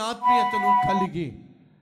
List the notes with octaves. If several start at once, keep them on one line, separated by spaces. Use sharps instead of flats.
F#5 B5